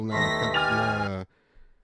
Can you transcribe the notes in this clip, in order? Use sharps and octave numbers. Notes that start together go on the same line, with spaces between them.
D#2 A3 B3 C6 A#6 B6
G4 G#5 F6 A6 F7